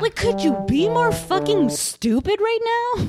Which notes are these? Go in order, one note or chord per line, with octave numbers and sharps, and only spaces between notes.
G3
E3
D3